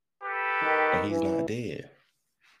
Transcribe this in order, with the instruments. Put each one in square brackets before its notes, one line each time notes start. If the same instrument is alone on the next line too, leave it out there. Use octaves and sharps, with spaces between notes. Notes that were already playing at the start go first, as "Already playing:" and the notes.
[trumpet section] G4 A4 B4
[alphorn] D#3
E3